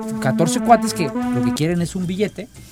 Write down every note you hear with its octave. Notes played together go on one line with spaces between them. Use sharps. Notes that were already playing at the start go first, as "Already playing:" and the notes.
Already playing: A3
B3
A3
B3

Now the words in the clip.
14 cuates que lo que quieren es un billete,